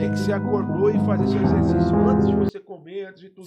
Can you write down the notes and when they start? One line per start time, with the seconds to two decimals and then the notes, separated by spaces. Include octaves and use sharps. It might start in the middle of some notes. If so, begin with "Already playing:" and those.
Already playing: G#2 D#3 B4
0.19 G3
0.45 B3
0.69 D#3
0.94 G#2
1.19 C3
1.44 E2
1.69 F3
1.93 G#3
2.18 C3